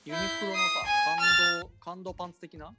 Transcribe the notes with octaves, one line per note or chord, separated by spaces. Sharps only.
E4 G6
D#6 C7
G#5
F6 A6